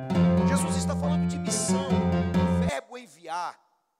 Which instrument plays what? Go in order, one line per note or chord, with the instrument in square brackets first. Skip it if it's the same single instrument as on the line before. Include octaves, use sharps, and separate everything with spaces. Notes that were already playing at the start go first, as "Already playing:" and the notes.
Already playing: [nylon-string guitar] C3
F#3
F2 F3
F#3
F2
F3
C3 A3
F#3
F2 F#3
F3
F2 F#3